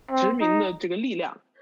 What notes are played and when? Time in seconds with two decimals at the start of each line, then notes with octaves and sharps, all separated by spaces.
0.11 C4
0.41 D#4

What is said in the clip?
殖民的这个力量，